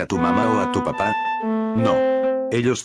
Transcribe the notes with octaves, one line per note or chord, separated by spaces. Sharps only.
B3
A5
A3
C4